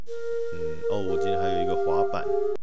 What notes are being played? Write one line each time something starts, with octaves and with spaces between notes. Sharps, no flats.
A#4
G4 F5
G4 G#4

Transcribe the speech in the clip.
嗯哦，我记得还有一个滑板，